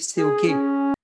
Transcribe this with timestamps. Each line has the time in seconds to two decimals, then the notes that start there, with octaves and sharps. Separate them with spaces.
0.18 G#4
0.48 C#4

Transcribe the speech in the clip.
C'est OK.